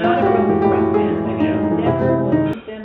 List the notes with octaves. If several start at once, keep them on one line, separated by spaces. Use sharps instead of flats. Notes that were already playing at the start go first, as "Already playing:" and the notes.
A2 F4
A2 G4
F#4
G#3
E3 G4
A2 G4
F#4
A2
G#3 G#4
E3
A2
A2 D#4
G#3
D#4
E3
C3 E4
C3
E4
G#3
D#3 D#4